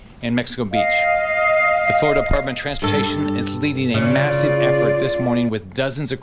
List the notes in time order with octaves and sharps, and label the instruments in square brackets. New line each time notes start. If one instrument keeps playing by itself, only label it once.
[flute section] D#5 F5
[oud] G2 A4
[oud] C#3 [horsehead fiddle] F4 D5